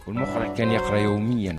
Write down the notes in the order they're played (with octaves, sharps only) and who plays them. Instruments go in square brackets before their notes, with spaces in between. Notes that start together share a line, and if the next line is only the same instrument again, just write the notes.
[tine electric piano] G2 E6 B6 [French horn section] E3 F#3 D4
[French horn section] F#3 [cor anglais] C5